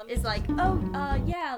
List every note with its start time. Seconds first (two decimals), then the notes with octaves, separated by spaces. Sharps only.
0.16 B1
0.35 D1
0.49 D#1 D4
0.63 F1 A#1 G#2
0.81 F#3
1.11 G#1 E2 G2